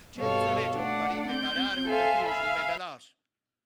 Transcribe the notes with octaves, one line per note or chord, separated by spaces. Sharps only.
G2 B2 A4 C#5 F5
A3 D4 D5 F#5
C4 G6
A4 C5 E5 F5 G#5
E5 F5 G#5 B5